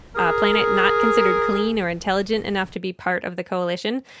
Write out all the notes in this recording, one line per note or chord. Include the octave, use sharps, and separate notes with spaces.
G#4 A#4